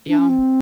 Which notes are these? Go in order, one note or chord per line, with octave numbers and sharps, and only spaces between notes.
D4
C#4
C4